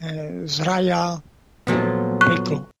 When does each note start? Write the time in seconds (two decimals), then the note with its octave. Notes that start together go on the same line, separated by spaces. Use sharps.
1.67 A#2 F3 F#3 B3 A4
2.21 C#6 F#6